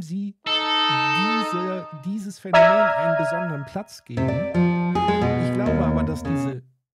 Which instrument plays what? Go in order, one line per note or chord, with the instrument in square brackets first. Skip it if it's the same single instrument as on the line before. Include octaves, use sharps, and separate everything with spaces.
[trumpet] D#4 [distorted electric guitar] A4
[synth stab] D5 E5 A#5 F6 G#6 D#7
[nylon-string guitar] C3
D5
F3
G#4
G#3
B2
D#2
C#3